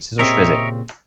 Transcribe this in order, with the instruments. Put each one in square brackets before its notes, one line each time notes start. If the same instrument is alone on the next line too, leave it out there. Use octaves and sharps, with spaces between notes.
[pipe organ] A#2 [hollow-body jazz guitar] C#3 C4 G4 [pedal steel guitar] A#4 C#5 E5 [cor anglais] D#5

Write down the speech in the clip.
C'est ça que je faisais.